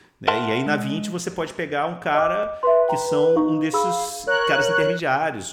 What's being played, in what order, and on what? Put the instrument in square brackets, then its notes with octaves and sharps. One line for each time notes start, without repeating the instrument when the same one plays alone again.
[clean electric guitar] A#4 E5 F#5 A5 C6
G#3
[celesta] D#5 D6
[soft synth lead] B4 [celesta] E5 C6
[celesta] G5 A#5
[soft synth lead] D#4 [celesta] F5 C#6
[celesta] G#4 B5 E6 [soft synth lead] F5
[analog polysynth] A#4 C#5 F#6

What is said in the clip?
Né? E aí na 20 você pode pegar um cara que são um desses caras intermediários,